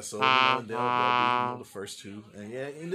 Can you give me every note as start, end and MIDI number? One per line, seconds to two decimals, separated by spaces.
0.21 0.55 48
0.72 1.58 47